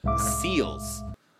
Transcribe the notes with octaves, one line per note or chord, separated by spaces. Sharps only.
C2 A2 G#3 E5 F5 D6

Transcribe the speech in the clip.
seals.